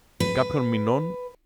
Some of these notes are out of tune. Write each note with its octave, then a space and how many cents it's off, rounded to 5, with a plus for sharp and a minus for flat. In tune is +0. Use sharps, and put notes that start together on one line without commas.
B4 +10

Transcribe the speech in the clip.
κάποιων μηνών